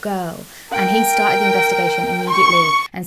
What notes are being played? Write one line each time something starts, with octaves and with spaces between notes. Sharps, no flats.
A#4 G5
C#6